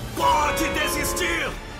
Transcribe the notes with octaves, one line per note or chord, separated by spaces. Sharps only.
C3 D#3 F#3 C#5
D5
B4 C#5
A2 F3 G#3 C#4 C#5 D#5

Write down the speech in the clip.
pode desistir.